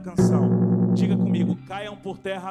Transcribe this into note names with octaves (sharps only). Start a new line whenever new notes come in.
A#2 F3 F#3